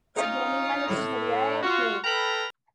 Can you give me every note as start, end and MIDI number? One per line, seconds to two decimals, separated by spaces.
0.18 0.87 61
0.18 0.87 63
0.18 0.87 65
0.88 1.58 45
1.63 1.96 65
1.63 1.96 66
2.03 2.45 69
2.03 2.45 71
2.03 2.45 77
2.03 2.45 79
2.03 2.45 82
2.03 2.45 83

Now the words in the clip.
yo misma le sugería a él que